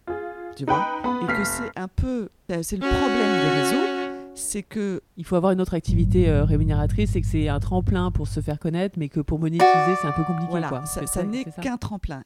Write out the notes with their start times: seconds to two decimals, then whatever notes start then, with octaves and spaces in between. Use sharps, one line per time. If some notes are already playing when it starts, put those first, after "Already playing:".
0.07 F4 G#4
0.67 D#4 B4 G5 B5
1.04 B3 B5
1.28 F1 F6 B6 C7
2.81 C#4 F#4
5.87 G1 A2 F#3
9.60 F#4 D5